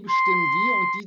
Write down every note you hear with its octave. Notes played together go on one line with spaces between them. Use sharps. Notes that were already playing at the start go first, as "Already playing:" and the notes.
C6